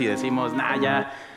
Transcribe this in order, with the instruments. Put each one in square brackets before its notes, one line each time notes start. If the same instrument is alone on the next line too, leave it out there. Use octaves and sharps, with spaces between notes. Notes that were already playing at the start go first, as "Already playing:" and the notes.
Already playing: [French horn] C4
[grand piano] D#3
D#3
D#4
D#4
[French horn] G#3 [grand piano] C#4
[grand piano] C3